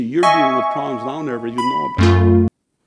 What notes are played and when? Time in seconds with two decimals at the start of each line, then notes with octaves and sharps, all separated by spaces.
0.23 D#5 E5 G#5 C#6
1.58 B5
1.98 F#2 A3 F4